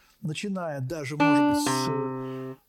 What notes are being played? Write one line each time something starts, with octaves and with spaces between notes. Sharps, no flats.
D4
C3